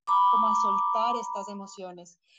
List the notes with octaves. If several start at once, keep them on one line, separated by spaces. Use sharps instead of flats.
A#5 B5 D6